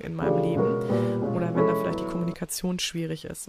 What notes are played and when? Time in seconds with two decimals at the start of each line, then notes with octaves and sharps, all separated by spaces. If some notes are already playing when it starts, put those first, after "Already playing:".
0.21 C#3 F3 A3 D4 G4
0.55 B2 G#3 C#4 F#4 A#4
0.89 A#2 G3 B3
1.21 B2 G#3 C#4 F4
1.55 E3 G#3 C#4 E4 A4
1.88 F#3 B3 E4